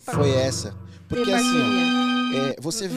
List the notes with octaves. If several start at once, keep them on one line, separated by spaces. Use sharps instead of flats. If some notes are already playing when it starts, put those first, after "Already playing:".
F#2 A#2 E3
B3 G5 D#6 G6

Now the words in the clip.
Foi essa. Porque assim, ó, é, você vem.